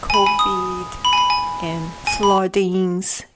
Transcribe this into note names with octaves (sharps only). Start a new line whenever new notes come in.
G#5
B5
G#5
D#6
B5
G#5
B5
G#5
G#5
B5